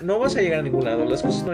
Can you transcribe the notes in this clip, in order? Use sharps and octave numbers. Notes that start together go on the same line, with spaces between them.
A#2 F#3 A3
F4
E4
D#4
F4
C3 D#3 G#3 C4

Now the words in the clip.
no vas a llegar a ningún lado. Las cosas no